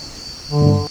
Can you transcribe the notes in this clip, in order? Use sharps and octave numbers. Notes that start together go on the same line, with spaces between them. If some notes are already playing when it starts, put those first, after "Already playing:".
D3